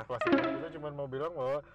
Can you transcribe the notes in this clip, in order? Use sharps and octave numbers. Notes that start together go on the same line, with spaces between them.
D#5
F4
C#4
E4
E5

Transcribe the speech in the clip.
plastiknya kita cuma mau bilang bahwa